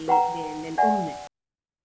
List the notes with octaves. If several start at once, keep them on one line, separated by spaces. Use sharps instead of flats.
B4 F#5 G5 A#5
D5 E5 F#5 G#5